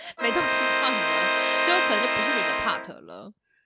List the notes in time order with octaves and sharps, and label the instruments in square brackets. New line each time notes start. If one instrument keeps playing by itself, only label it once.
[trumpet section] A3 C4 E4 A#4 C5 D#5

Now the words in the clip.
没东西唱了，就可能就不是你的 part 了。